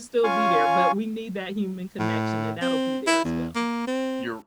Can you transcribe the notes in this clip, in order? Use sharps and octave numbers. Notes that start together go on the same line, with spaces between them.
C#4 F4 F5 G#5 C#6
A2
C4
E4
E2
A#3
C4